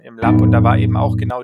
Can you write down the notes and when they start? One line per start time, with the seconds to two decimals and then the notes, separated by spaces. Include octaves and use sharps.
0.22 F2 A2 F#3 B3 D#4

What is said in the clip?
im Lab. Und da war eben auch genau